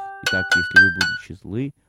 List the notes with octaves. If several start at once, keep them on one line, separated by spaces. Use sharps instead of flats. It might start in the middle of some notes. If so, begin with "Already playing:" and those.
Already playing: G4
F#6
F#6
G6
F#6